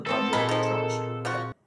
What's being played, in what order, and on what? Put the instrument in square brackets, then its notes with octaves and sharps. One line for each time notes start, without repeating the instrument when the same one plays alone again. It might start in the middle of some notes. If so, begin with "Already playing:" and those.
[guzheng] B3 C4 A5 [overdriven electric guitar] A4
[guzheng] A#2 G#4 [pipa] G#3 A#4 B5
[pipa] D#3 F3
F3 F4 F#4